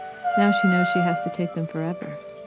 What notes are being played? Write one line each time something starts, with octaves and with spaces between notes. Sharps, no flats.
F5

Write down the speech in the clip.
Now she knows she has to take them forever.